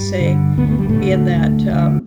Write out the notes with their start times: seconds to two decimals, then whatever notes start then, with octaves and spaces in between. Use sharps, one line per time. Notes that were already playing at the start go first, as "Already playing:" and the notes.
Already playing: G2 G3
0.20 D3
0.57 D2 B3
0.68 A3
0.79 G3
0.89 A2 A3
0.96 D3
1.35 D2
1.73 D3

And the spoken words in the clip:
say in that um,